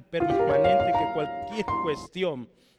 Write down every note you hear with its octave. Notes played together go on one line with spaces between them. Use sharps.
F4
G4
A#4
C#5
F5
F5
A#5
C6